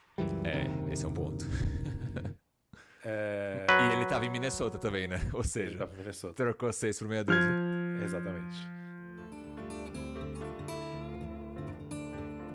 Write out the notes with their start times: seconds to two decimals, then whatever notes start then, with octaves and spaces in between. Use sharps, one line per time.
0.18 C#2 F#2 E3 G3
0.53 F#1 D#2 C3 D#3
3.69 F#3 B4
7.28 F3 F6 G#6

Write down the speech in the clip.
É, esse é um ponto. é... E ele tava em Minnesota também, né? Ou seja, ele tava em Minnesota. trocou seis por meia dúzia. Exatamente.